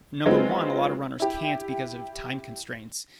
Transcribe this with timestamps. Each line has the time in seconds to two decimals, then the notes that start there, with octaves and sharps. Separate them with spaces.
0.25 F#3 G#3 B3 C4 D#4 F4
1.20 E4 G4